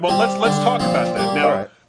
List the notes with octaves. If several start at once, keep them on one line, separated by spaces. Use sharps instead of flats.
G3 C4 G4
D3 G3 D4
A#2 F3 C4 F4
G3 A#3 G4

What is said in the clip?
Well, let's let's talk about that now. Right.